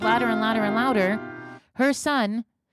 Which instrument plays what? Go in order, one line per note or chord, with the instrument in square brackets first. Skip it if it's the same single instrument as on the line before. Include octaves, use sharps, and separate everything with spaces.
[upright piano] C3 D#3 F4
C3 D#3 G4
B2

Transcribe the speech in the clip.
louder and louder and louder, her son,